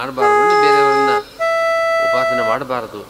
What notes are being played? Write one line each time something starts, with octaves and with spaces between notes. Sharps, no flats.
G#4
E5